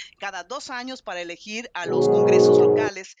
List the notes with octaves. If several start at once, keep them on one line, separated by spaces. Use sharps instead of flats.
G#2 B2 D#3 F#3 F#4 G#4